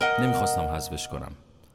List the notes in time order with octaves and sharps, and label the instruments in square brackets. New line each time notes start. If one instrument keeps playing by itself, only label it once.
[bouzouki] A#4 D#5 F#5